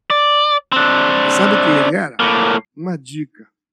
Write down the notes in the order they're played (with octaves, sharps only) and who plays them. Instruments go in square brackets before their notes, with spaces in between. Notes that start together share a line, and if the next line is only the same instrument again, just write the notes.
[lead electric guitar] D5
C4 D4
A2 A#3